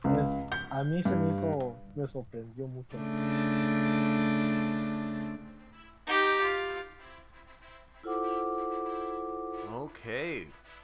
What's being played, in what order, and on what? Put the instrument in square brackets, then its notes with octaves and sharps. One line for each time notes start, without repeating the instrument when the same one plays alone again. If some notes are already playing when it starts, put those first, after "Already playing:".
[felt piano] C#2
G6
G2
[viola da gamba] C#3 A3 D4
[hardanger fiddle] D#4 G4
F4
[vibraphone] E4 F4 A4 C5 F#5 D6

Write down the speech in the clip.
Es, a mí se me hizo. Me sorprendió mucho. Ok,